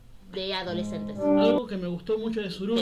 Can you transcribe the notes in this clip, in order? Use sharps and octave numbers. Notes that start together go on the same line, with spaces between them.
G#2
G3 D4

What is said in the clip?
de adolescentes. Algo que me gustó mucho de Surune.